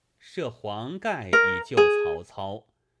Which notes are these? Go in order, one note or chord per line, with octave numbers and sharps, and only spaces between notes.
A#4
G#4